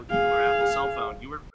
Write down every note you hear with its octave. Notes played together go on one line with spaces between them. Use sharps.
G#4 F5